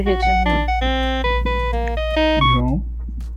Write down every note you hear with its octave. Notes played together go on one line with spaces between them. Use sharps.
F#4
F#5
D4
F#5
C4
B4
B4
A#3
D#5
D#4
C#6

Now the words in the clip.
redimir? João,